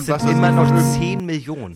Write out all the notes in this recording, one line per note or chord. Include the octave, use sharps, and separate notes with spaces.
C#3 A#3